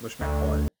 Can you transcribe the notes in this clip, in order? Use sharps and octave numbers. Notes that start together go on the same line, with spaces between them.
D2